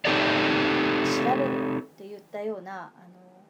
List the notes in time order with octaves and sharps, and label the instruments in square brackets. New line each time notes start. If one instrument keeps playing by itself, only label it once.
[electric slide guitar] C4 D#4 G4 A4 C#5 D5